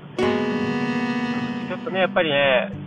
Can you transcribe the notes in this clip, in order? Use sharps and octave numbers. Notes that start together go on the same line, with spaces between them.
G#3 A#3 B3 F#4